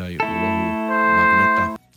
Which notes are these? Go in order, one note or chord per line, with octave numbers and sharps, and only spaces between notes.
A3 E4 A4
C5